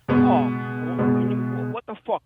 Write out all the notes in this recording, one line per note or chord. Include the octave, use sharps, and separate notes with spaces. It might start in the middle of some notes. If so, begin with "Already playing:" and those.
B2 G#3 B3
B2 G#3 B3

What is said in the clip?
oh, wh- wh- what the fuck?